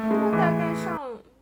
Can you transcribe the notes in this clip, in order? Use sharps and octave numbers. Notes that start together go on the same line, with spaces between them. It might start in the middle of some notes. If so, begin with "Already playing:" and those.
Already playing: A3
G#3
E3